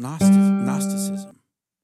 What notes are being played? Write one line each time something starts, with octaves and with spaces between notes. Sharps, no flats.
G3